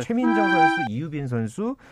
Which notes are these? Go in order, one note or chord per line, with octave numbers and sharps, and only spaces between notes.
E4 G5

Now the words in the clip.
최민정 선수, 이유빈 선수,